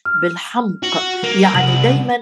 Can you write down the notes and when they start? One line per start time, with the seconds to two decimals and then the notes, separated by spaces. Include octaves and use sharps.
0.05 F6
0.83 F#4
1.24 A#3
1.55 C2 F#5 F#7